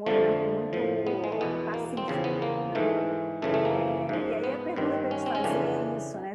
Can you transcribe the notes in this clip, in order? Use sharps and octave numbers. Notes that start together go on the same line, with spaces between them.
F2 D3 F3 A3
A2 F3
B3
G#3
A3
E2 B2 B3
A#3
C4
E2 C#3 F3
B3
A#3
G#2 E3 A3
F#2 C#3 E3 A3
A3
A#3
G#2 F3
B3
G2 D#3 C4
C#4
C4
C#4
F2 C#3 E3 D4